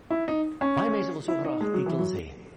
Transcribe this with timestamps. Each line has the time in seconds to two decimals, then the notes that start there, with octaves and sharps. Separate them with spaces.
0.10 E4
0.28 D#4
0.61 C#4
1.28 E4
1.45 D#4
1.61 G#3
1.74 F#3
1.86 E3
1.99 F#3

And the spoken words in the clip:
Baie mense wil so graag titels hê.